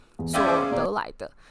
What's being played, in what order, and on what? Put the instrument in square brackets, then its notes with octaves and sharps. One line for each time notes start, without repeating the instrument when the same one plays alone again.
[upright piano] E2
[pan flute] C#4 [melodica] D5 E5 G5 [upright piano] F5 C6 G#6
[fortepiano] G#4 C5 D6
[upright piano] B2 D5 [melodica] A#3